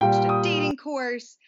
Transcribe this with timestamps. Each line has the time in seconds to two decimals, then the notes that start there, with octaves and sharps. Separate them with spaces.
0.01 A#2 G3 G5
0.29 D#6